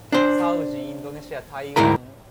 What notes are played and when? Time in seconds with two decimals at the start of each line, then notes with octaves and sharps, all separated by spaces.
0.12 D4 C5
1.76 D2 G#2 E4 A#4 B5